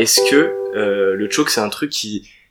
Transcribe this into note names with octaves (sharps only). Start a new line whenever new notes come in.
G4 B4